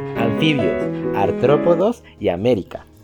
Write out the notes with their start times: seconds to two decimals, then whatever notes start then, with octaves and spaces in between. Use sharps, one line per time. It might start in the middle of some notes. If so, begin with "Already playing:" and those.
Already playing: C#3
0.15 G#3 C#4
0.37 B3
0.59 F#4 C#5 E5
0.81 E3
1.04 B3 F#4
1.24 G#3
1.46 C#4 E4 G#4 D5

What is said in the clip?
anfibios, artrópodos y América.